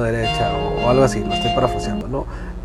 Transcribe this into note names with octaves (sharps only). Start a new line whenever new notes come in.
D#3 F5
G#4
G#3 F5
F4
F3 F5
G#4
G#3